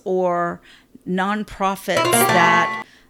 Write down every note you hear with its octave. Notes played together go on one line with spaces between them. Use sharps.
E4
F4
A#3
G4
A3